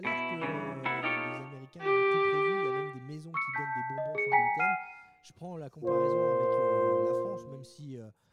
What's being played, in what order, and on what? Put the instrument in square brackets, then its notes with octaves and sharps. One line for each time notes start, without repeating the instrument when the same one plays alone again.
[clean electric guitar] B2 E4
G2 C#3 E3
G3 A#3 E4 F#5
D#4 F4 G4 A4 C#5
[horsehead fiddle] G4
[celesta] C#6 E6 C#7
A5 G6 B6
D#5
G#4 C#7
G5 G#5 A#5 B6 C#7
F#5 F6 C7 D#7
[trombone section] A#2 F4 C5